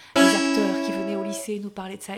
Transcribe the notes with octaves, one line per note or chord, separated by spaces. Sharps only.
C#4 E4